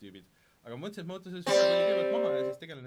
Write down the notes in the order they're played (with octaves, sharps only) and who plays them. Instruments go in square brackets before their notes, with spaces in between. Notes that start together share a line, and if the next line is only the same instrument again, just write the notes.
[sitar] G3 C4